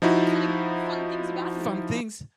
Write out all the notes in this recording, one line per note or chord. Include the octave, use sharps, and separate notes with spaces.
F3 D#4 E4 F#4